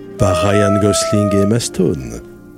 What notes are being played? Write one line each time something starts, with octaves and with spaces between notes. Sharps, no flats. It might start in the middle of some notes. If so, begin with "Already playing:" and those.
D#5
E5
E5
D#5